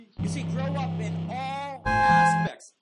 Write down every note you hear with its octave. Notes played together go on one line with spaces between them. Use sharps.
G2 E3 G3
G1 A2 C5 G#5
E3 G#3